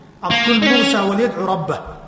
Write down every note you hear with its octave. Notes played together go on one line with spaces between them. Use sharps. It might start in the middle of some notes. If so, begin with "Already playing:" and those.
A#3
D#4
C#4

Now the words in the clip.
aqtul muusa walyadcu rabbah